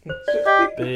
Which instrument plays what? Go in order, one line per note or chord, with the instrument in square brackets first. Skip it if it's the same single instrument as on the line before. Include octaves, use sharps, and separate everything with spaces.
[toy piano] C5
D5
[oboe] G4 [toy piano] D#5